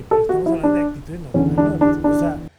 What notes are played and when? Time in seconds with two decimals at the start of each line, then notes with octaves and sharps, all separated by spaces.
0.11 A4
0.29 F#4
0.46 E4
0.63 D4
1.34 E2 C#4
1.39 D3
1.58 D4
1.81 D4
2.04 D4